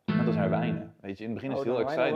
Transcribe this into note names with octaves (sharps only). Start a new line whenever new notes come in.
A2 E3 A3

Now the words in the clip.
Net als herwijnen. Weet je, in het begin is Oh, het heel exciting.